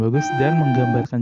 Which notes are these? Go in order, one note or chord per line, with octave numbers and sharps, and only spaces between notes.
D#4 G5
F4
E4
D4 G5
C#4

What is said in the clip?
bagus dan menggambarkan